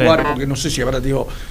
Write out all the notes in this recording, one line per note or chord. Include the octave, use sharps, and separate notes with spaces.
C3
D3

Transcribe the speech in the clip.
jugar, porque no sé si habrá tenido